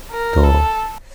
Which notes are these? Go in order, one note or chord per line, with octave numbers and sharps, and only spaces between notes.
A#4
A4